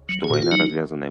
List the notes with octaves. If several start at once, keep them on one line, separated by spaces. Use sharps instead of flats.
F#3
G#4
A#2 F#4
F4
F#3 D#4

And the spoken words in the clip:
что война, развязанная